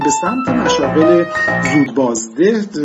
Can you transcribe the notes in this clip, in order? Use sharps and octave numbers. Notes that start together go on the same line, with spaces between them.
A5
E6
B1
B4
A#1
D#5
A#6
A#1
C#7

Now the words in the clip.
به سمت مشاغل زودبازده